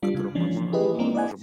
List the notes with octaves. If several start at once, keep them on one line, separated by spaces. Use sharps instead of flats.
G3 D4 F4
C#3
E3 F3 C#4 D4
E4 G4 G#4 B4 D#5
A#3 C4 D4 E4 A#4
D5 D#5 F#5 G#5